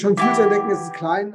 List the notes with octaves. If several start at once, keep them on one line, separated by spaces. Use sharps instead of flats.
E3 E4 G4 F#5 D6